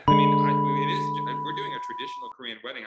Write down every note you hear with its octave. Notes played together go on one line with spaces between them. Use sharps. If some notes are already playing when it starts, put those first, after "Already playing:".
D3 G#3 B5